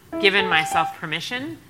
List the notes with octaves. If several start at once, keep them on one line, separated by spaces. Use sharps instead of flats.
E4
A4
G5
G5